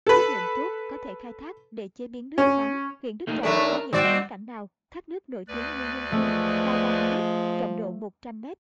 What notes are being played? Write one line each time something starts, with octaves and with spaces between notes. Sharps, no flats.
A4 B4
C#4
A3 A#3 D#4
D#2 A3 D4 A#4 B4
G#2 D#3 C4 F#4 D5
G3 D#5 F#5
D2 B4 D5
F3 G#3 A3